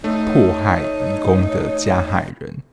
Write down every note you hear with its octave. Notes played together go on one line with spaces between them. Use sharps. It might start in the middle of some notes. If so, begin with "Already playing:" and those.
A3 D#4 C#5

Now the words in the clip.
迫害移工的加害人？